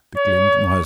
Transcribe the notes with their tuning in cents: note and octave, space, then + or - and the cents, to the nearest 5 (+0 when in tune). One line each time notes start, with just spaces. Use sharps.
C#5 +35